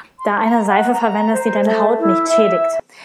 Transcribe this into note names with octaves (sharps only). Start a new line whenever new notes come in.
C6
A#5
F#5
A#5
C5
A3
E4
E5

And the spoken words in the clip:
da eine Seife verwendest, die deine Haut nicht schädigt.